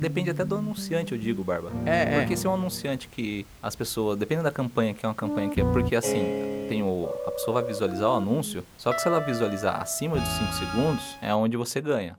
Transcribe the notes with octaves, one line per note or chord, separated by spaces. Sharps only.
D3 C#4
D#3 B3
G3
G3
D#2 A2 F3 G3 A#3
D4
A#1 F2 B3
G#2 C#3 G#3
B4 C#5 D5
E4 F5
G#3
D5 E5
G#1 E2 C#4 G#5 D#6 F6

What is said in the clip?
Depende até do anunciante, eu digo, Barba. É, é. Porque se é um anunciante que as pessoas. Depende da campanha, que é uma campanha que é. Porque assim, tem o, a pessoa vai visualizar o anúncio, só que se ela visualizar acima dos 5 segundos, é onde você ganha.